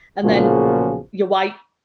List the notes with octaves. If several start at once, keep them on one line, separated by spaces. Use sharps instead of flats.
B1 A#2 C#3 F3 F#4 G#4